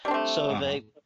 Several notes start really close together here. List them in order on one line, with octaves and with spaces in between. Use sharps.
G3 D4 C4 A3